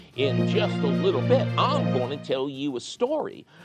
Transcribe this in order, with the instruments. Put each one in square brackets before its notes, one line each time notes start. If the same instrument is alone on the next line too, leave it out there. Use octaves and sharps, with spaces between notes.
[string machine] A#2 F3 D#5
A#2 F3 F5
A#2 F3 D#5
A#2 F3 D5
A#2 F3 C5
A#2 F3 D#5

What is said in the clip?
In just a little bit, I'm going to tell you a story